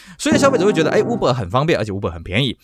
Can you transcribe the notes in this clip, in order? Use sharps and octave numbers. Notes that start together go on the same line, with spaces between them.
G#2 C3 F#3 G#3 A3